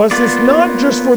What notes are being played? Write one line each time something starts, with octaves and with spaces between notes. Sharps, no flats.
A#3 B3 F4 D5